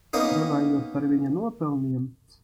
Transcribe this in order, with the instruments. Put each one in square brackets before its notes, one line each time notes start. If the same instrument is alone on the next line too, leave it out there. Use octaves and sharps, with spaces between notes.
[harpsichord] A#3 B3 C#4 D#4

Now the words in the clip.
runājot par viņa nopelniem,